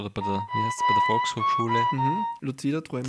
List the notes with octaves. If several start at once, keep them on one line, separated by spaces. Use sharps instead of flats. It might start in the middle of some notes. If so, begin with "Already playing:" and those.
A#5
B5
B5
C#6
B5
A#5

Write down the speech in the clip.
Oder bei der, wie heißt es, bei der Volkshochschule? Mhm. Luzide Träume.